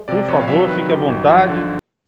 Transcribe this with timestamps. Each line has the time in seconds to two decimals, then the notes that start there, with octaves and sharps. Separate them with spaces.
0.08 C3 D5
0.28 F2 C#5
0.41 F5
0.48 F#3 E5
0.68 D#3 B4
0.88 F#2 G4
1.09 G1
1.29 F3 F4
1.49 D3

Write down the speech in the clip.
Por favor, fique à vontade.